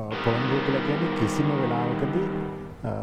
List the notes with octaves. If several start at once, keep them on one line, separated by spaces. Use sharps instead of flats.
D#3 G3 B3 C4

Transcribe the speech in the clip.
පොළොනරු කියලා කියන්නේ කිසිම වෙලාවකදී